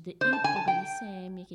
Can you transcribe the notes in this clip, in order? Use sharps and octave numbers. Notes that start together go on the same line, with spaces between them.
C5
A5
G#5
A5
G5